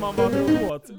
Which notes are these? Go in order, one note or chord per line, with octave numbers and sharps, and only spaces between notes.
A#3
C#4
D#4